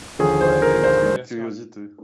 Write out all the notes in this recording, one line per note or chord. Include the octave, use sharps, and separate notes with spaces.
D#2 D3 F3 G#4
C5
A#4
C5